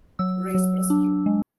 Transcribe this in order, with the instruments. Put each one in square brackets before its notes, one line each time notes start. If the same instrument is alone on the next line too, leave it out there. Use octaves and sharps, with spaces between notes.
[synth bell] F#3 E6
F#3
D4
G#3